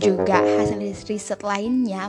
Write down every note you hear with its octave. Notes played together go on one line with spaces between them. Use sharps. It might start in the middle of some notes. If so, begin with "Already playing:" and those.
G#2
F#2
G#2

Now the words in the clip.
juga hasil riset lainnya